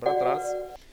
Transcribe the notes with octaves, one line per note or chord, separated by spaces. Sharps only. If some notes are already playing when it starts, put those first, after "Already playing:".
F#4 D5 F#5
B4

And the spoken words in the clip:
para trás,